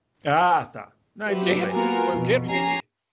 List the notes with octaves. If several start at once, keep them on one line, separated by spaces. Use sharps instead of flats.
F#3 F#4 G4 B4 C5 E5
A#3 B3 F4 F#4 A#4 G#5
F2 B2
C#4 G4 G#5 A#5 C7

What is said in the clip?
Ah, tá. Não, aí tudo bem. Foi o quê? Não entendi.